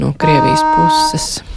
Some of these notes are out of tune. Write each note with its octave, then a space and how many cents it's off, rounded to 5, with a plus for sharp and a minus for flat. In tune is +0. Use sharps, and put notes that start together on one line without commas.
D#4 +0